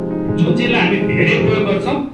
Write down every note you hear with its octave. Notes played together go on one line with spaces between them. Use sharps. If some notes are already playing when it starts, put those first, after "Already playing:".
Already playing: C3 F3 G#3 D#4
D#4
G#3
F3
C3
D#4
G#3
F3
C3